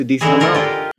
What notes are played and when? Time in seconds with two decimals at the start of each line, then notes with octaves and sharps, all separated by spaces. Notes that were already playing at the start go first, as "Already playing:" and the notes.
0.21 D3 E3 D#4 E4 F#4 G#4
0.40 F4 A#4 D5 F#5
0.55 F4 G4 D#5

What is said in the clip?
a decent amount.